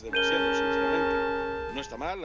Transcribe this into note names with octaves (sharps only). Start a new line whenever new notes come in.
C#4 G#4 A#4 A5 G6 D#7 G7